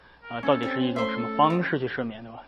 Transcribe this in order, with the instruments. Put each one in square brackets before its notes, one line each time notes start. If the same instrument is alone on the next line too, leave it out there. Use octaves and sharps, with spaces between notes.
[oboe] A#4
[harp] C#4 [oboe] A4
[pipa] G3 [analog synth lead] C4
[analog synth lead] A3 [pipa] C5 E5 [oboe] C6
[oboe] A4
[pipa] C3